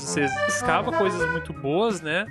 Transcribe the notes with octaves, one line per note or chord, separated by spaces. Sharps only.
F2
G5
D5
B3
D#2
E4
G#3
B4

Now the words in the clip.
você escava coisas muito boas, né?